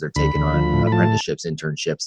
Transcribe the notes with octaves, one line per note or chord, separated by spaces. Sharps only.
D2 B5
D2
F3
A2
B5
F3 A5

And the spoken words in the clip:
They're taking on apprenticeships, internships.